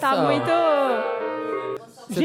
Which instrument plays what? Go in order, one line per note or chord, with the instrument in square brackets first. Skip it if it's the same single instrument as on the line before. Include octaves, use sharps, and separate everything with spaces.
[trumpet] G4 [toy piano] A#4
[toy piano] D5
D#5
D5
[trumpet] A3 [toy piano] C5
[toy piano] A#4
[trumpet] D#4 [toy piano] A4
[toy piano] A4
G4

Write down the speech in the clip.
tá Promoção. muito... Você